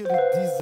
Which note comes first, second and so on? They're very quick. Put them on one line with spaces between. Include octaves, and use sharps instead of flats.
C5 F#5 F5 B4